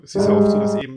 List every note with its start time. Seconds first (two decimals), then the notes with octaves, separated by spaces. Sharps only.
0.15 G#2 G3